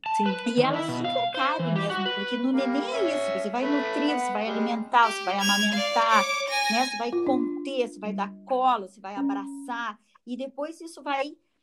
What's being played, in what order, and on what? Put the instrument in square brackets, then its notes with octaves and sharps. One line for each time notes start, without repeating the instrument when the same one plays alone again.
[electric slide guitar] A5
B4
D#3
E4
B2
F5
C5
E3
G4
F#4
B4
[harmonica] G3 A#3
C#4 E5
A3 B4
B4 F#5
G3 G#3
[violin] G4
G#6 F7
D5 F5
C#5 D6
G#5 A#6
[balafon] F4
D4
G3
C#4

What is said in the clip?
Sim. E ela super cabe mesmo, porque no neném é isso, você vai nutrir, você vai alimentar, você vai amamentar, né? Você vai conter, você vai dar colo, você vai abraçar, e depois isso vai